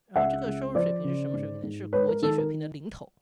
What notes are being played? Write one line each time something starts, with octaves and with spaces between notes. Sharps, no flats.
C#2 E5 F#5
C#2
F3 C5 D5
C#3
G#2
G#2
G#3 B4 C#5
A#4
D#3 A4
A#4